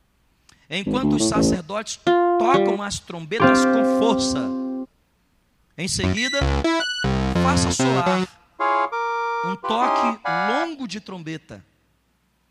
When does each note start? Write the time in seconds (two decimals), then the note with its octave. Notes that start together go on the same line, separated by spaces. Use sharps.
0.86 G#1
1.02 D2
1.19 A2
1.35 A1
2.07 F4
2.54 G3
3.40 C4 F4 G4
6.04 F#2
6.17 B6
6.41 C#2
6.64 E4
6.80 F#6
7.04 C2
7.35 F2
7.79 C3
8.06 F#3
8.60 E4 F4 G#4 C#5 F5
8.92 A#4 D6
9.64 F4 G4 B4
9.81 C#4 D#4 E4 G4 C6 D#6
10.25 D5 F5 F#5 G#5 B5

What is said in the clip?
enquanto os sacerdotes tocam as trombetas com força. Em seguida, faça soar um toque longo de trombeta.